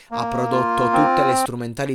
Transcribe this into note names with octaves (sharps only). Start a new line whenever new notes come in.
A#3
F4
C4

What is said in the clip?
ha prodotto tutte le strumentali